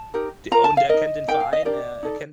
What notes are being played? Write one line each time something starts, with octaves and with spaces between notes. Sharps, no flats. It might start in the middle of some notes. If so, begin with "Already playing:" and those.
Already playing: A5
D#4 G4 A#4
F4 A#4 A#5
A5
F5
D#4 A#4 D#5
D#4 A#4 G5
F5
D#5
D4 G4 A#4 D5
D#4 A4